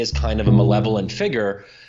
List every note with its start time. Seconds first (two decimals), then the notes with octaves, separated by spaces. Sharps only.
0.12 C#2
0.47 B2 G#3 B3 E4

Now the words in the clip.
is kind of a malevolent figure,